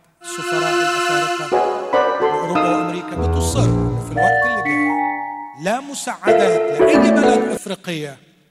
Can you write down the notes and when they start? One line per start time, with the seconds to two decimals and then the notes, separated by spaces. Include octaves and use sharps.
0.20 F4 E6 F#6
1.52 F#4 G#4 B4 C#5 D#5 G#5
1.93 A#4 C5 D5 F#5 B5
2.20 F#4 A4 C6
2.55 D#4 F5 D#6 E6
3.15 E2
3.53 A#1
4.15 A#4 D5 F5 F#5 A6
4.41 C#6
4.65 D4 B6 C#7
4.85 G5 G#5 A#5
4.97 G#5
6.27 F4 A4 A#4 E5 F5
6.47 A4
6.79 E4 F#4 A4 C#5 E5
6.93 A3 B3 C#4 E4 D5
7.23 A4 B4 F#5